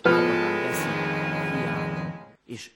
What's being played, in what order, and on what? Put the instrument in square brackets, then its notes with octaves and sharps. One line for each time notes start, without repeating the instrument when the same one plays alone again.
[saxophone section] A2 C#3 G#3 [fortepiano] F3 B3 F6 [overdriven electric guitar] A4
[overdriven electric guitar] F2 D#3